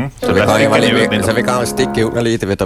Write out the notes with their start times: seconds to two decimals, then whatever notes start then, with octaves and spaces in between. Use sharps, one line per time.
0.22 C#3 B3
0.42 C#3
0.48 C#4
0.61 C#3
0.75 B3
0.81 G#3
1.00 G#3
1.19 C#2
1.38 G#3
1.58 C#2
1.78 C#2
1.97 C#2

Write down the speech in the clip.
Så Så, vi kan ju vara, vi, så vi kan sticka ut lite, vet du,